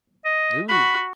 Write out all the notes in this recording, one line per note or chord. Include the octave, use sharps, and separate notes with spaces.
D#5
F#4 B5